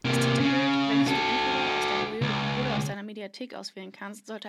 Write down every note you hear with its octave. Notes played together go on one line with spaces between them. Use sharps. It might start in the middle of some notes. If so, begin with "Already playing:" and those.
C3 A#3
C#3
F#4 A4
C#2